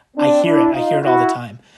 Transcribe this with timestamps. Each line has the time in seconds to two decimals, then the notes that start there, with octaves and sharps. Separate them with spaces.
0.16 C4 D4
0.44 D4 E4
0.73 D#4 F4
1.01 E4 F#4